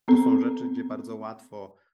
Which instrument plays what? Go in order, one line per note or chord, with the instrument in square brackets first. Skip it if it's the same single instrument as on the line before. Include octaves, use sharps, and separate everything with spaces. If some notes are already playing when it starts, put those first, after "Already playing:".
[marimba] B3 C4 A4